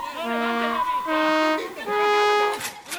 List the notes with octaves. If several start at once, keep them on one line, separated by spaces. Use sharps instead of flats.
A#3
D#4
G#4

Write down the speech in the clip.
No levanten la vista. Quietito, acá, acá abajo.